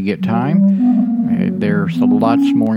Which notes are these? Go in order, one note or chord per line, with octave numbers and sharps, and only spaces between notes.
F#3
G3
B3
G3
A#3
A#3
F#3
E3
B3
C#4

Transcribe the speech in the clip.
get time. Uh, there's lots more